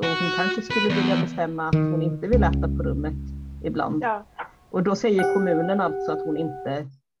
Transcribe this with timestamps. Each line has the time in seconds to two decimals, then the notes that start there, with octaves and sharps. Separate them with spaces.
0.03 F#4
0.70 B4
0.90 E2
1.73 D#3
2.33 C#2
5.19 G4 F#5